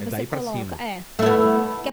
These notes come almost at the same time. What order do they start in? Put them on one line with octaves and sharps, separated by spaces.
A3 E4 B3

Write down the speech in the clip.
É você coloca. É. Tá. Porque é